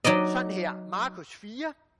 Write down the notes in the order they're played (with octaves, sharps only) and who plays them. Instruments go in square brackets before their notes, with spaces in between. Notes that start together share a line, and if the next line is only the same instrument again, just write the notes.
[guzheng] F#3 D#4 D5 D#5